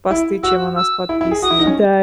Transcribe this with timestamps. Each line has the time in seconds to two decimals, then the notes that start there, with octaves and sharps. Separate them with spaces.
0.11 E4
0.43 F#4 E6
0.76 E6
1.09 E4
1.21 E4
1.31 G#4
1.42 F#4 D#6
1.50 E4
1.59 D#4
1.67 C#4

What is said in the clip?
посты, чем у нас подписано Да,